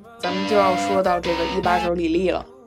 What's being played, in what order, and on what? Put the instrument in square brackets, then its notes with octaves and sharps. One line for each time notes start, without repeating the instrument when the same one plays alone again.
[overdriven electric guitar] D4 B4
[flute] F5
D5
[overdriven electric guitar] C#4 B4 [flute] A#5
[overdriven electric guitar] A3 [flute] G#5